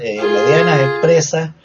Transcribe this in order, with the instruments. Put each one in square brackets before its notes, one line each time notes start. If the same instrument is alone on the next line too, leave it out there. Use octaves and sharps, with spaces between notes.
[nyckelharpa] F4 G#4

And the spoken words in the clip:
eh, medianas empresas,